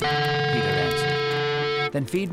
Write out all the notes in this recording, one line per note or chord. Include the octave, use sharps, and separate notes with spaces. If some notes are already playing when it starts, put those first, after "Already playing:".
A4 F#5